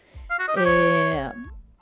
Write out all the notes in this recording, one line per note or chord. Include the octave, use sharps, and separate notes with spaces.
F5
F#4
D#5
G4
C#5